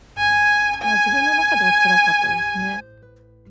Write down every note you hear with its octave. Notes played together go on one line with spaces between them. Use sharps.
G#5
G#5